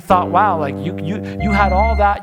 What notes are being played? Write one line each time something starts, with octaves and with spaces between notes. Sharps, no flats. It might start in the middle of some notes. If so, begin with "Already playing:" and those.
G2
C#2 F5 C7